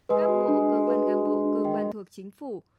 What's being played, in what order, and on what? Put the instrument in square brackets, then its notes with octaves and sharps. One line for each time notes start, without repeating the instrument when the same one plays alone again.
[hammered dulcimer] G#3 [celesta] B4
[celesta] F#4
D4
D4
B4
F#4
D4
D4
[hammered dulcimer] D#3 [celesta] G5